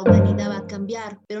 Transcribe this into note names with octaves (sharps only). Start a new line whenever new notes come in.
G2 F3 G#3 A#4